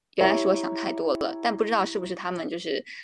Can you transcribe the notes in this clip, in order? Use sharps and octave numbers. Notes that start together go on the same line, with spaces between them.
E4 G4 C#5 E5 A#5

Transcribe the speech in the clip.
原来是我想太多了，但不知道是不是他们就是，